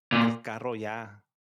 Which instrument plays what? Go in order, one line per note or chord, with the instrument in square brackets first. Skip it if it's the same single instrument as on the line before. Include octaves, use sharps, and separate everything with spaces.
[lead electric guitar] A#2